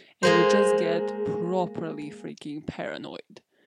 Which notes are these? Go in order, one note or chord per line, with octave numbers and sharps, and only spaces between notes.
G#3 A#3 C5